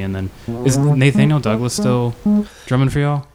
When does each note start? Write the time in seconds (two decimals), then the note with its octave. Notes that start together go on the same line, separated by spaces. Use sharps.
0.48 A#2
0.57 B2
0.66 C3
0.75 C#3
0.84 D3
1.15 G#3
1.46 A3
1.78 G#3
2.26 G#3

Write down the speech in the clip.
And then is Nathaniel Douglas still drumming for y'all?